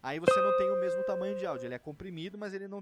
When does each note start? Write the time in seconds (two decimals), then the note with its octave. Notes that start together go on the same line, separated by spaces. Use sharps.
0.28 C5 D#6